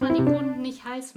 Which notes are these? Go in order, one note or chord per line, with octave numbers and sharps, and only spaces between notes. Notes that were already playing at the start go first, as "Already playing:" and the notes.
C4
E4
C3
D4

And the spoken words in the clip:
man die Kunden nicht heiß